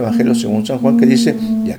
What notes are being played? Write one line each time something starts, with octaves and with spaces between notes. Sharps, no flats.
A#3
A#3
A3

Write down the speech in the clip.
Evangelio según San Juan que dice, ya